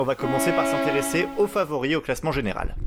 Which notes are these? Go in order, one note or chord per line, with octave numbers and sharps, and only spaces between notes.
C#4 E4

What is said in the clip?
on va commencer par s'intéresser aux favoris au classement général.